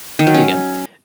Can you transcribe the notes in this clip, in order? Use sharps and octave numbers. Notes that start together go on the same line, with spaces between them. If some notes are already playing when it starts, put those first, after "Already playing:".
D#3
F#3
C#4